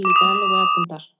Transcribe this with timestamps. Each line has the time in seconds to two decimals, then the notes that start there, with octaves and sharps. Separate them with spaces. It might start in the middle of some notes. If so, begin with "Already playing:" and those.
0.05 D6
0.10 E7
0.16 D#6